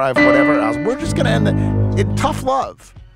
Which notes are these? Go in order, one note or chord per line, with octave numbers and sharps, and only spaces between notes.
D4 B6
G#1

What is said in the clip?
I've whatever else, we're just going to end it. it. Tough love.